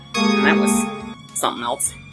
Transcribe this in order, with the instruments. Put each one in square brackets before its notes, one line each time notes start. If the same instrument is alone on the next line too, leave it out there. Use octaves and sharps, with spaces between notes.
[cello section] G#3 [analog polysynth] A#3 G4 A4 [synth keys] C#6 D#6 G#6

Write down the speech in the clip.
and that was something else.